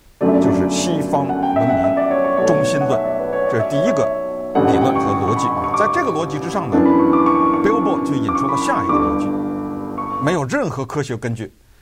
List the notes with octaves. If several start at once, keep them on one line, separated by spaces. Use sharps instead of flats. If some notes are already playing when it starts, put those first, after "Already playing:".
G1 F#2 D3 F#3 A3 D5
E5
D5
D5
F#5
G5
E5
F#5
E5
D5
C#5
C#5
B1 B2 A3 C#5
F#5
E5
D5
B4
C#5
D5
E5
C#5
E5
A1 G2 D3 F#5
F#5
G5
C#6
C#6
C#6
B5
C#6
D6
C#6
F#2 E3 B3 D4
B5
C#6
D6
C#6
C#6
D6
C#6
B5
B5
C#6
G1 G2 D3 D6
C#6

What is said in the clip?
就是西方文明中心论，这是第一个理论和逻辑啊。在这个逻辑之上呢，Bilbo 就引出了下一个逻辑，没有任何科学根据，